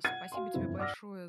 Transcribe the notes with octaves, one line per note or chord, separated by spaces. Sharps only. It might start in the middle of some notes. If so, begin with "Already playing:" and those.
F#5 G#6 D#7
F#4 F5 C6
G1 F2 E4
D5 F#5 D6 E6 F6 A#6